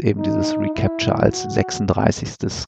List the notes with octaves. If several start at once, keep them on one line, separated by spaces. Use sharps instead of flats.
D#4
E4
F#4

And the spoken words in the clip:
eben dieses Recapture als 36.